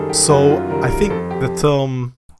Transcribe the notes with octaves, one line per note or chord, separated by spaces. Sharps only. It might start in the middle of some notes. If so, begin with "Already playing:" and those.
Already playing: F#2 D#3 G3 G#4 A4
G4
F#2 F#4
F#4
F4
D#3 G3 A#4
A#4
F2 A4
G4